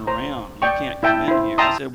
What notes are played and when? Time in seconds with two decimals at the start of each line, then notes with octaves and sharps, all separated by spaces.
0.07 C5 A#5
0.62 D5 G5 C#6
1.03 E4 E5 G5 A5
1.28 E4 C5
1.58 E5 G5 A5 A#5 C6 D#6